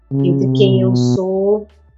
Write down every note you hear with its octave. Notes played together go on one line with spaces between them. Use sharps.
C#3
C3
B2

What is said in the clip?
entre quem eu sou